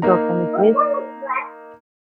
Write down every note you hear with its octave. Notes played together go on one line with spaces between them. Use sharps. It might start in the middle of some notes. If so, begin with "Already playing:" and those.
A#3 D#4 A#5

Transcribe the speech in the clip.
door for me, please.